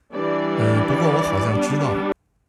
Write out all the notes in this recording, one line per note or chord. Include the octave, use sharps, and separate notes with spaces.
E3 G3 D4 D5
G3 B3 D4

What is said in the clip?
呃，不过我好像知道，